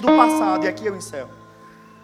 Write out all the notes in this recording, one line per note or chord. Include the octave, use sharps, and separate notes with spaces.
D#4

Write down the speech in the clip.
do passado, e aqui eu encerro.